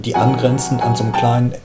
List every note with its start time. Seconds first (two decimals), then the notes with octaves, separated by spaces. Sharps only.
0.14 C3 D#3 F#3 F#5 G#5
0.81 B2 F#3 F#5 G#5
1.14 G5 A5